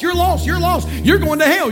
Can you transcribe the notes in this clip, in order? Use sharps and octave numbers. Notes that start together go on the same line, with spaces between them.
D#2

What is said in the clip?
You're lost. You're lost. You're going to hell.